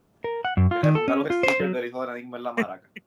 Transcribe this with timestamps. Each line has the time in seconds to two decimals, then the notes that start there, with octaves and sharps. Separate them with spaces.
0.24 A#4
0.45 F#5
0.57 F#2
0.71 F4
0.83 D#3
0.95 A4
1.08 C#4
1.30 F4
1.43 C5
1.60 F#3